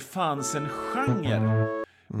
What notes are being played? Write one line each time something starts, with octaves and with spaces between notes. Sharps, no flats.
F#3 A3 E4 A4
B2
A2
A3 E4 A4 C#5